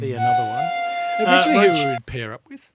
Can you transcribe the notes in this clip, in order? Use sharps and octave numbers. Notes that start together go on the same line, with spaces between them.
F#5
F5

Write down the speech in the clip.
Be another one. Originally, Uh, who we would pair up with?